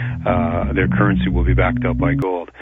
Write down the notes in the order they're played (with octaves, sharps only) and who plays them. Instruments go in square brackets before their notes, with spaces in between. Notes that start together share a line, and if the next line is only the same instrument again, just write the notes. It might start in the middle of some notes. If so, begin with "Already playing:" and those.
Already playing: [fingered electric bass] B2
E2
F#1 A#3
F#1
C#2 G#3
B2 F#3
B2
F#3
C#2
B1
B2
B2 B3
B1
C#3 C#4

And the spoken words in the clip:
uh, their currency will be backed up by gold.